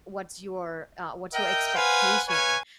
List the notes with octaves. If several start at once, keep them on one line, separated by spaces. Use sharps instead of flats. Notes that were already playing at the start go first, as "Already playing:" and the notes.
A#4 D#5 E5 G5
B4 C5 F5 F#5 G#5
B4 C#5 F5 G#5